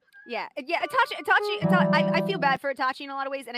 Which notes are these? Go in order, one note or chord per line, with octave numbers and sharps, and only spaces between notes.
D5 F#6
G#4
E3 F#3 G3